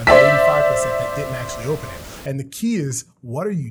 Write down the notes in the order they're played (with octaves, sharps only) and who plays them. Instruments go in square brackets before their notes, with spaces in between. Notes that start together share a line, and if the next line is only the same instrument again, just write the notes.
[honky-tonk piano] C5 D5 E5 B6